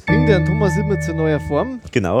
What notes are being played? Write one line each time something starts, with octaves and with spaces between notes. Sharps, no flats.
E2 D#3 D5 A5 A6 C#7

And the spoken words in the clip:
bringt den Thomas immer zu neuer Form. Genau,